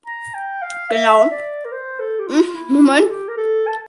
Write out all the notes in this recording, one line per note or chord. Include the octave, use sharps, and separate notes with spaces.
A#5
G5
F5
E5
D5
A#4
C5
A4
G4
F4
F4
E4
F4
A4
G4
A#4
A4
A5